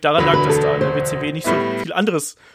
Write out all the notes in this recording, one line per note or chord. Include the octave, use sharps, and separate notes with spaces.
E1 D2 D3 F#3 B4
B4
A4
C5
A2 G3 B3 E4